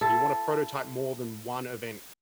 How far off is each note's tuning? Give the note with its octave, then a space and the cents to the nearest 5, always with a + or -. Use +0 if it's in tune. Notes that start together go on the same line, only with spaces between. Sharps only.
E4 +40 A4 +0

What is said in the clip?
So you want to prototype more than one event